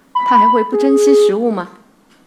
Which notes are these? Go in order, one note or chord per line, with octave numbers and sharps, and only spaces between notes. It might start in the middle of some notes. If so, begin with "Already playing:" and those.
B5
G#4